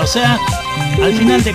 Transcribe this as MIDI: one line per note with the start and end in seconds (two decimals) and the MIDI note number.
0.24 0.33 49
0.38 0.51 83
0.52 0.61 77
0.65 0.75 84
0.77 0.97 50
0.98 1.11 67
1.11 1.27 57
1.28 1.39 66